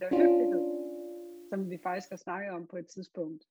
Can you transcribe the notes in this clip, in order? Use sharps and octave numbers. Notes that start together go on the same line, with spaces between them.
C#4 D4 F4